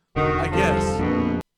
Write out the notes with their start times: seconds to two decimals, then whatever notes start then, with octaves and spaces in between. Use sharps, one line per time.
0.16 E1 D3 D#3 F#4
0.52 C2 F3 A4
0.99 A#1 F2 B2